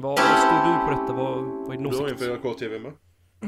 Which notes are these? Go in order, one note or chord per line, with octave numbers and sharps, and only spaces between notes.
A3 C4 C#4 E4 G4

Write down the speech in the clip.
Vad, vad står du på detta? Vad, vad är din du har ju en åsikt? 4K-TV med.